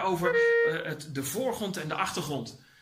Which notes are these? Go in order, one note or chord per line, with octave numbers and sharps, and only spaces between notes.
B4
A#4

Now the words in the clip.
over uh, het, de voorgrond en de achtergrond.